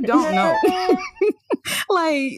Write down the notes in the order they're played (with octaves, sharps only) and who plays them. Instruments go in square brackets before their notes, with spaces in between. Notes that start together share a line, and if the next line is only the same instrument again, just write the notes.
[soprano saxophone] D#4
F#5
E4
A5
F#4